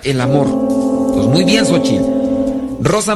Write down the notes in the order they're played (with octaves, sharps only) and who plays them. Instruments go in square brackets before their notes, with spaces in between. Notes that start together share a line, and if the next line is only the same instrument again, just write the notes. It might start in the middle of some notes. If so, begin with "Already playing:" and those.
[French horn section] G2 G3 A3 C4 C#4 C#5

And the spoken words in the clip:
el amor. Pues muy bien, Xochitl. Rosa